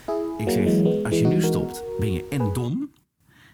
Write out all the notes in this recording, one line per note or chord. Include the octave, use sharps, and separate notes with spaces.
E4 G#4
F#3 A#3
E3 G#3
G#3 B3
E3 G#3
D#4 F#4
F#4 A#4
G#4 B4